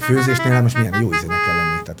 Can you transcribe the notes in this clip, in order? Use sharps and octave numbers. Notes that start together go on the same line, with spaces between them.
D#4
F#4
F4
E4
D#4
D#4
G4
G#4
G#4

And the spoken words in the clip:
főzésnél most milyen jó ízének kell lenni, tehát